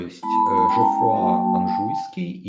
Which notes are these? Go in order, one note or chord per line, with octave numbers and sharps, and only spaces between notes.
G#3 B3 E4 A5 B5
A5 B5
A5 B5
A5 B5
G#3 C#4 E4 G5 A5
A#5
G5 A5
F#3 A#3 D4 F#4